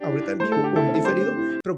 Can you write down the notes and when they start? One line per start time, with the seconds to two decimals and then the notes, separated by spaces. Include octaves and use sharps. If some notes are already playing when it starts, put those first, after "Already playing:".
Already playing: D4 G4
0.08 E4
0.24 E4
0.40 A3 C5
0.52 D3 A4
0.64 G4
0.72 A3 E4 A4
0.88 C4
0.95 A4
1.05 A3 G4 C5
1.21 C4
1.36 E4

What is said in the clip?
ahorita en vivo o en diferido, pero